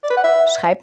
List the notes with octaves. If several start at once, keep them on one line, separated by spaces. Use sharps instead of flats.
D5
B4
F#5
E5